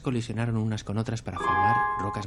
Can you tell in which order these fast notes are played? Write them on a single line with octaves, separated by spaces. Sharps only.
D6 G#4 C6 G#5